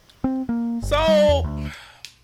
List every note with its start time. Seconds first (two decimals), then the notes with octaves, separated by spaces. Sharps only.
0.24 C4
0.49 A#3
0.82 G1
1.08 G3
1.28 E2
1.44 D2